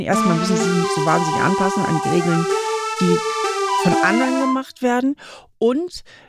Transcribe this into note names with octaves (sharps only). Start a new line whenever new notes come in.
A3 D6
E6
G4 F6
E6
C6
B5
G4
G4 A5
F5
F6
E6
A4 E6
D6
E6
A4 E6
D6
G4 E6
D6
B5
A5
E4 G5
F5
A5
C6